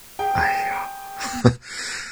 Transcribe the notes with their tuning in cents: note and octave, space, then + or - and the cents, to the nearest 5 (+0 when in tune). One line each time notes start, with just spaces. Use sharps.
G#4 +0 G5 +0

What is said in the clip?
哎呀，